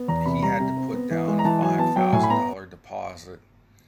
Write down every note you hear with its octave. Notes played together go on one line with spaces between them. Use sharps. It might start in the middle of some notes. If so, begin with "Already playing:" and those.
Already playing: B3
E2 A#5
C3 B5
G3 A#5
C3
C4
B3
E3
G#3
A#5
E3 A5
F#3 G#5
B3 A5
F#3 G5
A2 G#5
B5
B3 A#5